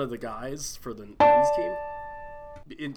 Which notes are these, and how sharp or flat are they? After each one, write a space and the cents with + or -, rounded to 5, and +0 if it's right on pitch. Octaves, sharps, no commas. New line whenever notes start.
D5 +0 A5 +0